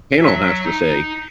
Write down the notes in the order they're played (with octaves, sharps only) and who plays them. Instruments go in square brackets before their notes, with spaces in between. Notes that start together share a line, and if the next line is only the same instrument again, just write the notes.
[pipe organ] F#3 E5
D#4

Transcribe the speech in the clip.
panel has to say,